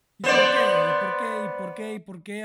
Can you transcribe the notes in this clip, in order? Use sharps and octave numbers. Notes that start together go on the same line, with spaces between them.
B3 C5 D5